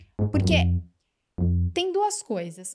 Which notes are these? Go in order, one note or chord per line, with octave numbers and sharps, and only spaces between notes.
G#2
G2
F#2
F2
F2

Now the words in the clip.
porque tem duas coisas.